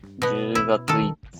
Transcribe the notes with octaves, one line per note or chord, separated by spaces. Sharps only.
B2 B3
E4
D#3 A4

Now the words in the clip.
10月5